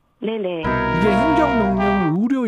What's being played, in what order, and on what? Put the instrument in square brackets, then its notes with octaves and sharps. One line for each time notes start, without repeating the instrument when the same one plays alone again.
[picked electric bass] C2 B2 [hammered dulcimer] D#4 E4 [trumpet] A#4
[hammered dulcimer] C#5 A#5 [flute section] E5 F5
[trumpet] G4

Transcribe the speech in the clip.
네네. 이게 행정명령을 의료